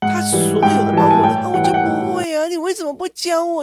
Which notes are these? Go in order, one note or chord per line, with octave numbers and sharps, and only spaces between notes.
G#2 F#5
E3 G3
G#2 G5
E3 G3 A5
G#5
A2 G5
E3 G3 F#5
G5
F#5
A2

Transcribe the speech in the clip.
他所有的包括的啊，我就不会啊，你为什么不教我？